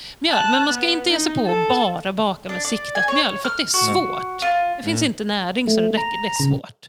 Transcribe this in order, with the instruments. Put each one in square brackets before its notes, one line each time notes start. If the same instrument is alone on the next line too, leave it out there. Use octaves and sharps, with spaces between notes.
[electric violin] A5 F#6
B3
D#4
A4
[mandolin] D4
D5
G#5
C#5
F6
F#4
F4
[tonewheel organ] A3
A#5
C#3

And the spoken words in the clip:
mjöl. Men man ska inte ge sig på att bara baka med siktat mjöl för att det är svårt. Det finns inte näring så det räcker. Det är svårt.